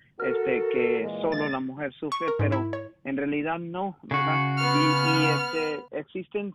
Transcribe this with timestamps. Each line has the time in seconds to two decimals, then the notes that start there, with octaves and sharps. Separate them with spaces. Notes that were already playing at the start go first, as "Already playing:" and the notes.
0.20 F#4 A4 A#4
1.01 A#2 E3 G#3
1.32 A6
2.12 C#6
2.28 A#4
2.39 G#2
2.52 E4
2.73 C#5
4.11 C#3 F#4
4.57 B3 F6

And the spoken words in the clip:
este que solo la mujer sufre pero en realidad no verdad y, y este existen